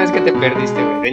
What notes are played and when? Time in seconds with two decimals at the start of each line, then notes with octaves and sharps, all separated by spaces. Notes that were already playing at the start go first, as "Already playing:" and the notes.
Already playing: D4
0.13 F#4
0.34 B2
0.55 G#3
0.76 D4